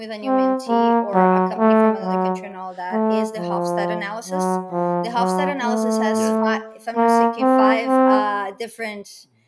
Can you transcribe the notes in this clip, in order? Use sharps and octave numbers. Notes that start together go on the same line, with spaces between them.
C4
A#3
F#3
A3
F#3
A3
F3
F#3
F3
F#3
A3
A#3
C4
C4